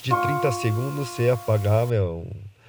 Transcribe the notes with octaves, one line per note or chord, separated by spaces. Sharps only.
F4 C#6